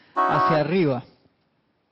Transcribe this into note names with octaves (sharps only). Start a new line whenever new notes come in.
C#4 D#4 E4 F#4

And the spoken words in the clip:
hacia arriba.